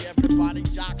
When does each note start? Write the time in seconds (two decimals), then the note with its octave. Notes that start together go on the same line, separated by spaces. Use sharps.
0.18 C4
0.24 C#4
0.29 D4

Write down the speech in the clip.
Everybody jock.